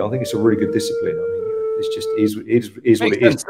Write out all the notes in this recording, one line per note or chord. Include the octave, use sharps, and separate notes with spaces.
D5
A#4
A4
A#4
A4